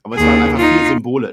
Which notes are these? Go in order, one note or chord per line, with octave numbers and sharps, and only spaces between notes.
D#2 G#4
D#4 F4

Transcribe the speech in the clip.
Aber es waren einfach vier Symbole.